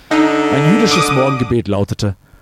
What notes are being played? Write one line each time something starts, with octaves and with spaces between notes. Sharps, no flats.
D3 D#4
D6 D#6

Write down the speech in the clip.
Ein jüdisches Morgengebet lautete,